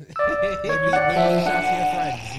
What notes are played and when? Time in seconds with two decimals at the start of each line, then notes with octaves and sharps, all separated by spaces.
0.16 D5 E6
0.69 C#5
0.93 D5 F#5
1.16 F3 E5
1.46 D4 F#5